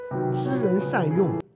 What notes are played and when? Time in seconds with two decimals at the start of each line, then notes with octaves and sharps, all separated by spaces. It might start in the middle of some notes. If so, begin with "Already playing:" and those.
Already playing: B4
0.11 C3 D#3 F#3
0.45 A#2 F#3 C#5
0.63 B4
0.80 C#3 F3
1.11 G#4
1.15 A2 E3 A4